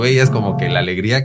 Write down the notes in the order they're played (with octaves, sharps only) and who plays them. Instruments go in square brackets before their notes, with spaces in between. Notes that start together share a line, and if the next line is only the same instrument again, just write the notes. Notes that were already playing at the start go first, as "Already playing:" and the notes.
[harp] A#2 C#3 F3 F#3 A3 A#3